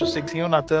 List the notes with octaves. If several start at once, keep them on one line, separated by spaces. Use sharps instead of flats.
E4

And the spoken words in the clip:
eu sei que sim, o Nathan